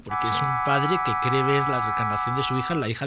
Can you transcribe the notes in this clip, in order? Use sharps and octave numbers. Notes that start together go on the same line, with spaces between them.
F#5 G#5 B5 D6 E6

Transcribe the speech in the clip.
Porque es un padre que cree ver la reencarnación de su hija en la hija